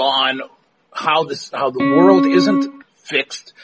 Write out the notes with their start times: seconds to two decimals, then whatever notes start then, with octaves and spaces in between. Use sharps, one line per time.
1.80 C#4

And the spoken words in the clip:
on how this, how the world isn't fixed.